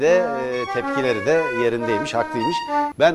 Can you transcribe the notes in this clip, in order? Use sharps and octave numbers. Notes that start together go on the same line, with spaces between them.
A#3
C#6
G4
C#4
C#5
B4
D#4
D#4
A#5
D4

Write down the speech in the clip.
de e, tepkileri de yerindeymiş, haklıymış. Ben